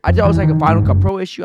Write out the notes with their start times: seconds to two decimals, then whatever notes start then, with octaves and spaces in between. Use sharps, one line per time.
0.08 F2
0.25 E3
0.43 D#3
0.68 G#2
0.83 F#1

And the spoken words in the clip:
I thought it was like a Final Cut Pro issue.